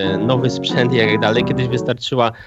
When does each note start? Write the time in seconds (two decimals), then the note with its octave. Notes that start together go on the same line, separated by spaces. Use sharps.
0.03 G2 E3 G3
0.36 C#3 F#3 A#3
0.69 D3 F3 G#3 B3
1.02 E3 G#3 B3 E4
1.35 E2 B2 G3 B3
1.68 D#3 F#3 A3